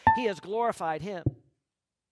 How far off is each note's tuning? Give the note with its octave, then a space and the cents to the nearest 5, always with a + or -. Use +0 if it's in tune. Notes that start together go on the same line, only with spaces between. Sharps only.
A5 +20